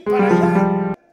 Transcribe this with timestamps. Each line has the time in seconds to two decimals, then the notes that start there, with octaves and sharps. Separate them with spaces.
0.06 G#3
0.19 G3
0.31 F3
0.43 F3
0.55 G3